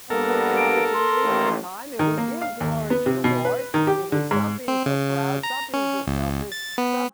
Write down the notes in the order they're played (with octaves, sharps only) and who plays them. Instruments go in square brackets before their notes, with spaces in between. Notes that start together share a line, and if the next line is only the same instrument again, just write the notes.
[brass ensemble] G2 A#3 B3 [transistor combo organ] A4 A#4
[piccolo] D7
C6
[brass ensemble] A1 D#2 A2
[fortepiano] D#3
A#3
F5
D#2
B3
C3
B2
B4
D#3
G4
D3
G#2
[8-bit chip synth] C4
C#3
A#5
C#4
C#2
A6
B3